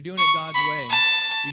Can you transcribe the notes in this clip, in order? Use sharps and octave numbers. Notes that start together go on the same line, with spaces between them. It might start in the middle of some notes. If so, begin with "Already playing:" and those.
C#6
B5
A5